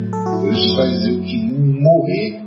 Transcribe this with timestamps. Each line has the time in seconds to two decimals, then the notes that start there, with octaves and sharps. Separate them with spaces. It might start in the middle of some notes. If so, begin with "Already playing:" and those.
Already playing: A2 F#3 A3
0.13 A4
0.26 F#4
0.33 E4
0.54 F#2 F#3 A3 F#4
0.70 E4
0.74 F#4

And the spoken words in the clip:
Por isso os fariseus queriam morrer.